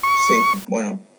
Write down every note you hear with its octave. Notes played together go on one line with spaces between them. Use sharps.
C#6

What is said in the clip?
Sí, bueno,